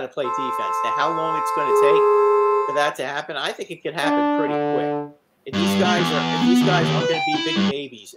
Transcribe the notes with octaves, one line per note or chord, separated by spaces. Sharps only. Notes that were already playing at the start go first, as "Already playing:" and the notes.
A4 C5
G#4
D4
D3
G2
G#3
E2
B3
D#2
D#2
B4
G5
E4
G2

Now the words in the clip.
to play defense. Now, how long it's going to take for that to happen, I think it can happen pretty quick. If these guys are, if these guys aren't going to be big babies